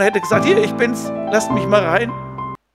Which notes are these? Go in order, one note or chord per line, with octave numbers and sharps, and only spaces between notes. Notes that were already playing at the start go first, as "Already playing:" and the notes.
G5
A5
C6
A2 E3 G3 C4 D6
D5
E5
G5
A5
C2 C3 G3 C6
C6
C6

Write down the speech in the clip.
hätte gesagt, hier, ich bin's, lasst mich mal rein?